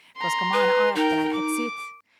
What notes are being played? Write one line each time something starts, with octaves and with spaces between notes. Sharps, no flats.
A#5 C6
B4
D#4 A#4 G5
D6